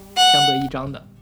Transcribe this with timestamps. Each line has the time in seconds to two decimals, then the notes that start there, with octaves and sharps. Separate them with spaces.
0.17 F#5